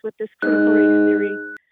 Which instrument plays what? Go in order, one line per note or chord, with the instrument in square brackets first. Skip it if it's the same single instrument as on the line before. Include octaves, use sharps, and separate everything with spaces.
[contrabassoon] G#2 [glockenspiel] F#6